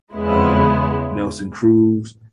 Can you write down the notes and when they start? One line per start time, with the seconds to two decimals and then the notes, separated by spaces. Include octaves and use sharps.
0.13 E2 C#3 G#3 B3 E4